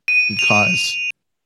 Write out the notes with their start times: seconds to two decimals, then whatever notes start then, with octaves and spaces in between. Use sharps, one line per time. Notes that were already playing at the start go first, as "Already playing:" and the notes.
0.08 D#7
0.39 F7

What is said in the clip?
because